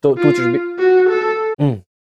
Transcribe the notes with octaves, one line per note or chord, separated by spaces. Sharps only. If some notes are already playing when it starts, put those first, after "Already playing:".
F4
F#4
A4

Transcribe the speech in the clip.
to, tu ćeš biti. Mm.